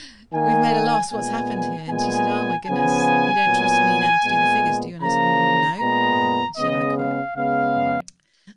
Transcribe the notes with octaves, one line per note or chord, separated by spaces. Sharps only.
D#3 A#3 G#5
A#2 G#3 B3 G#5
A#2 G#3 B3 G#5
C#3 F3 B3 G#5
A#2 F#3 B3
A#2 G#3 B3
C#3 F3 A#3 A#5
A#2 G#3 B3 A#5
C#3 G#3 B3 D#5
F5
C#3 G#3 B3 F5